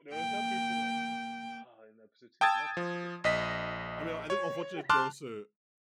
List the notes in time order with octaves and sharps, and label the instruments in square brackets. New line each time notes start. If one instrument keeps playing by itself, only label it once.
[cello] A#3 G5
[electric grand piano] G5 A5 D#6 E6 G#6 A6
F3
A#1 D#5 B6
C#5
A5 C6 D6 F6 F#6